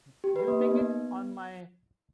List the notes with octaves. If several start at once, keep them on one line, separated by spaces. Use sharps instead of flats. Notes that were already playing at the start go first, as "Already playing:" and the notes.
G4
B4
A#3
D#4
B3